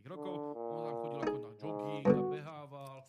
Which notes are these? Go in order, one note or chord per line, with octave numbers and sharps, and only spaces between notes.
D3
A#2
D#4 G#4
G#2
G2 B2 D3 F#4